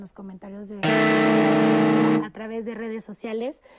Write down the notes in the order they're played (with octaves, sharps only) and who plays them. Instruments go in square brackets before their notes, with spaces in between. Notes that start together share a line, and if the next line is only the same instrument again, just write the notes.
[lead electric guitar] D#3 A3